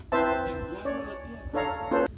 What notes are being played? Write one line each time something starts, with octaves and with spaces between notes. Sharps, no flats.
C4 E4 B4 C5 E5 A5
C#4 C#5 D5
D4 A4 C#5 F5 A#5
A#3 C#4 F4 A4 B4 C5